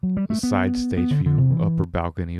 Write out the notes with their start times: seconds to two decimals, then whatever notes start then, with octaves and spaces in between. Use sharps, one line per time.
0.03 F#3
0.17 G3
0.30 A3
0.43 B3
0.97 B3
1.11 D3
1.26 D3
1.38 C3
1.51 E3